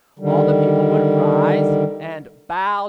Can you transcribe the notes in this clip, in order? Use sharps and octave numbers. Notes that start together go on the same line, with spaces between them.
D3 D#3 G3